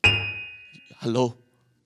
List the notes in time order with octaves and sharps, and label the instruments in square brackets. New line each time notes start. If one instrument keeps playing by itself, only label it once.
[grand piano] D#7 F7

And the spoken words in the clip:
Hello,